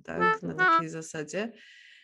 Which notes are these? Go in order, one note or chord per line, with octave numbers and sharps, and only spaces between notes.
A4
F#4
E4